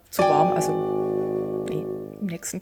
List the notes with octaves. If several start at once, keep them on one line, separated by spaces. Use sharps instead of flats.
G#1 F#4 D5 G5 G#5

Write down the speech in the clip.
zu warm, also nee, am nächsten